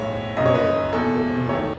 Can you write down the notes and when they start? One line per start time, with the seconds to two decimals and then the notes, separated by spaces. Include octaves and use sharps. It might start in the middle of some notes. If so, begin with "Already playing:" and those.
Already playing: B1 A2 G#3 C#5 E5
0.37 F#1 F#2 C#3 D#5
0.46 C#5
0.54 B4 D#5
0.92 E1 E2 B2 A4
1.48 E1 D#3 A3 A4 C#5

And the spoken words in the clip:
Bro, Robi ya.